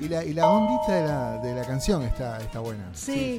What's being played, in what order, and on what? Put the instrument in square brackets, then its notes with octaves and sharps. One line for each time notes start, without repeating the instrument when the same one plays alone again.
[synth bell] D#5 A5 A#5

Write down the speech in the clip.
Y la, y la ondita de la, de la canción está, está buena. Sí.